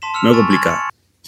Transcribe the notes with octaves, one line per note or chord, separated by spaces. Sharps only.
A5 C6 B6 E7
C6 E6 F6 C#7 F7
G#5 B5 C#6 A6
G#5 C6 F6 G#6 A6 F#7
C#7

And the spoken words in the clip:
medio complicada.